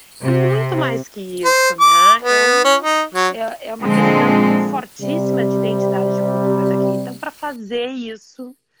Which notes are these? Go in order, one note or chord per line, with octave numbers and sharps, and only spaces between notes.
C3
C5
D6
B3
C#4
D#4
F#3
A#2 D3 F3 G#3 C4
C3 G3